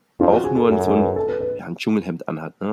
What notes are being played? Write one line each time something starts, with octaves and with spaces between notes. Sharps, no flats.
F2 F4
F#4
G#4
A4
F#2 F#4
A4
B4
A4
B4
B4